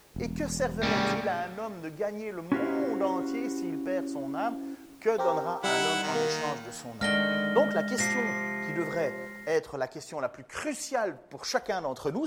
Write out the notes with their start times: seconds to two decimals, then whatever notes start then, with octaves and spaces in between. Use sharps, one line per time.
0.16 E1
0.83 A2 C#3 G3 G#3 A#3
2.52 C#4 E4 F#4 G4 C5 F5
5.18 C4 G4 A#4
5.64 G3 D#4 E4 F#5
6.03 D#3
6.15 A#3
7.01 D3 D#3 G#3 A3 F6 A#6 G7
7.98 C3 F3 A#6 C7